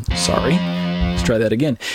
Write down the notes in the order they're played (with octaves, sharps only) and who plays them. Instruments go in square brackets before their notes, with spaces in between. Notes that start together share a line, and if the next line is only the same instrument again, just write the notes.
[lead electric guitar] F2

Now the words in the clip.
sorry. Let's try that again.